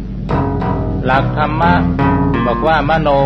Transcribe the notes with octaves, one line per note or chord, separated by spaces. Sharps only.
D1 G#1 F#2 C#3
D#1 G#1 F#2
B1
D1 F2
D#1 F2 C#3
A#2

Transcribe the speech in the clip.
หลักธรรมะบอกว่ามโน